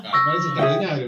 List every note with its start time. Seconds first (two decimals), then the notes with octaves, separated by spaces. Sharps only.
0.13 C#6 E6 A#6
0.59 G#4 E5 G5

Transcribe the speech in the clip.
Claro. Me parece extraordinario.